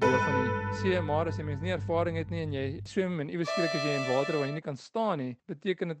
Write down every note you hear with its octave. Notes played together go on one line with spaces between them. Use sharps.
G#1 G2 G#3 A4 B4
D5 E5